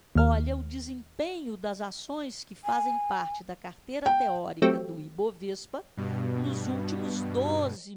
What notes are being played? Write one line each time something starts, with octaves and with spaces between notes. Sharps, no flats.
D#2 F6
G#5
G5
F#3 A3 C4 G4
G2 B2